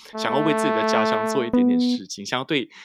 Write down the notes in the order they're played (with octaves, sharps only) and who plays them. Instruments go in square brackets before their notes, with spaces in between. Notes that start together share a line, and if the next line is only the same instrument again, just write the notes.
[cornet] A3
[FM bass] B3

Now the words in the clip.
想要为自己的家乡做一点点事情，想要对